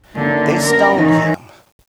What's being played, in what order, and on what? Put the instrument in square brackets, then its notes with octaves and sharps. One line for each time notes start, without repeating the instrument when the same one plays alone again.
[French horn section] F#2 D#3 A#3 [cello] D3
[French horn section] F#2 B3 [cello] A#4
[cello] D#3 E3 [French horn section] D#4 C#5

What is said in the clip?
they stoned him,